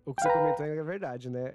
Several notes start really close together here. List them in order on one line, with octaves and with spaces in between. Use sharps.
G5 F5 B4 A#5